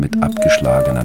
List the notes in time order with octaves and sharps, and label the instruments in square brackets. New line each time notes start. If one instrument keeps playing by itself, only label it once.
[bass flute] A3
D#5
D5